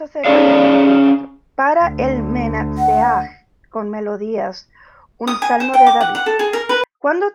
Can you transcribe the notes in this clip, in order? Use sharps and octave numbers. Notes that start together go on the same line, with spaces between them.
C#4 G#4 C#5 D5 F5
D2
F#5
D#6
G#5
C5
G5
D6
F#5
F#5
A4
G#4
A#4
B4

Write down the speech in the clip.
a hacer hoy el capítulo 4. Para el Menatseach con melodías, un salmo de David. Cuando